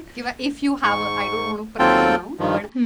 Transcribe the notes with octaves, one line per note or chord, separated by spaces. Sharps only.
G#2 C#6
D#2 F#3 C4 F4 A4 G5
G2 D#3 F3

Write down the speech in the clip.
किंवा if you have I don't want प्राय नाव पण.